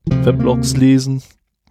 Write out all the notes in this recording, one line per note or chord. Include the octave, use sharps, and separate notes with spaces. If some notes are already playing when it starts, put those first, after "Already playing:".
E3
D2 C3 F3
A#3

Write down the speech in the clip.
Weblogs lesen.